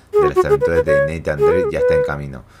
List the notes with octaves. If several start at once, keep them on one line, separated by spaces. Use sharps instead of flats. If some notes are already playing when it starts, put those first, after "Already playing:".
G#4
F#4
F#4
G#4
B4
B4
C#5
G#4
B4
G#4
B4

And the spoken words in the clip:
de las aventuras de Nathan Drake ya está en camino,